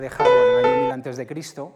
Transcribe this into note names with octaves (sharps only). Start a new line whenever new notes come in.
A4
B4
A4